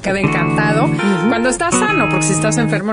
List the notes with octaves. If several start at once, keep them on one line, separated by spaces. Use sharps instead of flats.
D3 E3 A3 F#4
F4 A4 A#4 G5
F#3 B3 F#4
D#3 D#4 G#4 E6